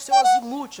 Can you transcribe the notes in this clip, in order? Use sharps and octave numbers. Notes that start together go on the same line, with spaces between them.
G5
F#5